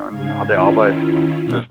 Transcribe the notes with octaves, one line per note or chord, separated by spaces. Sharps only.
G#2 C#3 F5 G#6
D#3 C#4 E4 F4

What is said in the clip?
und harte Arbeit. Das ja.